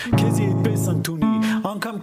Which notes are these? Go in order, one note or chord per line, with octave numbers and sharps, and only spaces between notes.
A2 C#3 E3 F#3
A3